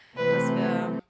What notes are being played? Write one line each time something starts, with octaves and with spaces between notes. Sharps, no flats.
C3 E3 A3 C4 B4